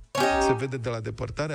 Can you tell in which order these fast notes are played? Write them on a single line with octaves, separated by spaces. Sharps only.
C#5 C#4 G4 D#4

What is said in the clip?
se vede de la depărtare.